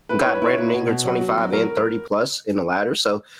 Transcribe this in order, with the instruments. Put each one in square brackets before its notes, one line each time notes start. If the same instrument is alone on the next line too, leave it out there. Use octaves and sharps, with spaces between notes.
[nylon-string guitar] E4 [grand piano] B4
[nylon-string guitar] E4 [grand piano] C#5
[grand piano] B4
[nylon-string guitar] E4 [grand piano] C#5
[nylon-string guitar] A#3 [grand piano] B4
[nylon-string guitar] B2
B2
F#3
F#4
F#3
[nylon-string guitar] F#3 [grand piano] A#4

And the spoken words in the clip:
Got Brandon Ingram twenty five and thirty plus in the ladder, so